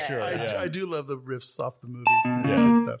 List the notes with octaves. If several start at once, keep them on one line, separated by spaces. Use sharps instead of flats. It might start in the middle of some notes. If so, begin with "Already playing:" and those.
A5
B2
C#3
A#3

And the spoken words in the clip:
sure. I, yeah. I do love the riffs off the movies. It's Yeah. good stuff.